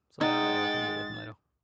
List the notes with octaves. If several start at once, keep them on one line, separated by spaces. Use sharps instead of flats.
G#3 D#4 F#5 G5 A6